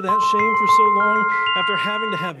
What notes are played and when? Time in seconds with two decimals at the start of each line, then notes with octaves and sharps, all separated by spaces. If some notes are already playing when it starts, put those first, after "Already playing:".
Already playing: E6
0.09 C6
0.23 C6
0.39 C7
0.54 C6
0.69 C6
0.86 C6
1.00 F6
1.16 C7
1.32 B6
1.47 F7
1.62 F6
1.77 F6
1.94 F6
2.08 F6